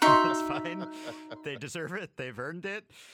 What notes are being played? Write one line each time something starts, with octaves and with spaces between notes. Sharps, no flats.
D#4 F#4 E5 C6